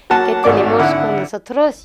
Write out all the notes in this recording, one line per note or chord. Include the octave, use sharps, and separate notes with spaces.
F#3 A#3 F#5 A5
G#1 G#2 F#3 D5 D6
D3 E4 F#5